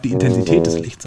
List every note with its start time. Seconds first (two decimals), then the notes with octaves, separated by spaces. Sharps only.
0.11 F#2
0.45 E2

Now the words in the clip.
die Intensität des Lichts